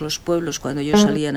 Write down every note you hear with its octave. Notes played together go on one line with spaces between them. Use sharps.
G#3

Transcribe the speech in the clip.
los pueblos cuando ellos salían